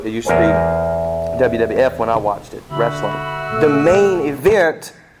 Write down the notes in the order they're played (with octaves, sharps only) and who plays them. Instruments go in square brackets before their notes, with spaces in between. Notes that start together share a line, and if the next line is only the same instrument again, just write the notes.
[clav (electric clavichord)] E2 A#4 C5 G#5
[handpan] D3 [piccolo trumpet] F#4 [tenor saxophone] E5 [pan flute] B5
[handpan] A#2 A3 [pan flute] A4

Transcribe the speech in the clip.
It used to be WWF when I watched it, wrestling. The main event